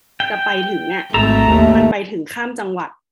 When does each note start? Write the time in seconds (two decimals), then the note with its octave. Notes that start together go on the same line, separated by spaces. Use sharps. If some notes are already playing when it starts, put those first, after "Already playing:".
0.20 G5
1.14 G#1 A3 A4 A#5
1.47 D#2